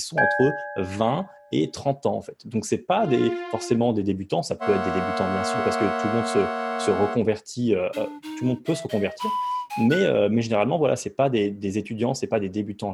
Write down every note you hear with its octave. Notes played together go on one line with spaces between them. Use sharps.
D5 G#5 G6 G#6
F4
A#3 C#5 E5 F#5 C6
D4
D#4
E5
D#5
B5
G#5
F#6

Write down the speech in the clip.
sont entre 20 et 30 ans en fait. Donc c'est pas des forcément des débutants, ça peut être des débutants bien sûr parce que tout le monde se, se reconvertit, euh, euh tout le monde peut se reconvertir, mais, euh, mais généralement voilà c'est pas des, des étudiants, c'est pas des débutants en